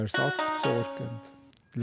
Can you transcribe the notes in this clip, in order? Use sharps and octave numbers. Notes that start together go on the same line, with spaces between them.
F#4
D#4
C#4